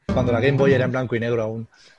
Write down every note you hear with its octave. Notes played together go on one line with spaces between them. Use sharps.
A#1 F2 A2 G3
G#2 B3
B2
E3 G3
A2 C#3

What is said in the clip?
Cuando la Game Boy era en blanco y negro aún.